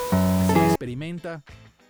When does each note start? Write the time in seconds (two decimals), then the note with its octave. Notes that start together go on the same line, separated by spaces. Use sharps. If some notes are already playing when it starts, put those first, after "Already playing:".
Already playing: B4
0.12 F#2
0.49 A4
0.55 E3 G#4